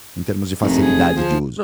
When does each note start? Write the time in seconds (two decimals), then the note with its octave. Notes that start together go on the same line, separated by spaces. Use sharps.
0.62 F1 D#3
0.81 G#4
1.16 F3